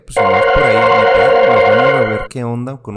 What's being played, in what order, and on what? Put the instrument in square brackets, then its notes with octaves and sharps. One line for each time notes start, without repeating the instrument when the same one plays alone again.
[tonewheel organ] A#4 C5 C#5 F5 F#5 C6